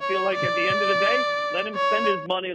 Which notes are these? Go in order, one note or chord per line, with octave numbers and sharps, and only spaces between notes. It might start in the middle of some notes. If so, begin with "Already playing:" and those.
Already playing: C#5
D5
C#5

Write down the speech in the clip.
feel like at the end of the day, let him spend his money,